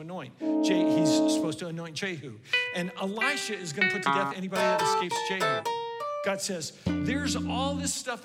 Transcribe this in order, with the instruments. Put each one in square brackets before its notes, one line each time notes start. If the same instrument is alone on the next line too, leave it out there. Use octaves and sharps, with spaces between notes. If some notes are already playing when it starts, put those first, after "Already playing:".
[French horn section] A3 C#4 D#4
[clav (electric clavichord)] B4
G4
F#4
C#3
[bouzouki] A3 D#4 F4 A4
G3 G4 A4
A#4 A5
E3 C4 A4 E5
A#4
D5
[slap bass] F2 D4